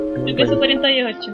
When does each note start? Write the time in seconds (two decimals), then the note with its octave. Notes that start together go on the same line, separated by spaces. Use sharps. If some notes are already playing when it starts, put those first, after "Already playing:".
Already playing: D#4 G#4 C#5
0.48 E4 G#4 C#5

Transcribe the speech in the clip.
Yo peso rango. 48.